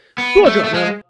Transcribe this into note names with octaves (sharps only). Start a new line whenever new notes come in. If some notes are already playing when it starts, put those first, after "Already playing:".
B3
A3
A3
G#3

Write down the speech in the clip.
作者呢